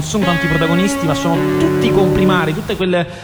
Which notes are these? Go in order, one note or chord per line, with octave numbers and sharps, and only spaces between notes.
C#4
D3 F#3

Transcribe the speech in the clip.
sono tanti protagonisti ma sono tutti i comprimari tutte quelle